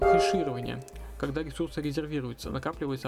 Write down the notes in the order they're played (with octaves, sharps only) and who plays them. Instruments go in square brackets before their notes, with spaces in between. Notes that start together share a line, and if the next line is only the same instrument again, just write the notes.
[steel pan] G4 G#4 C#5 D#5 F5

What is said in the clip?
хеширования, когда ресурсы резервируются, накапливаются,